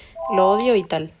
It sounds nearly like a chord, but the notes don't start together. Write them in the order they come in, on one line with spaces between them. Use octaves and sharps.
E5 B5 G5 C6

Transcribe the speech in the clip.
lo odio y tal.